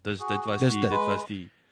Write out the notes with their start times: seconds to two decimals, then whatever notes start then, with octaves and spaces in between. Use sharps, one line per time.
0.20 F#4 G#4
0.43 F#4
0.67 F#4
0.90 G#3 B4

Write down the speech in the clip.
Dis dit was Dis die dit. dit was die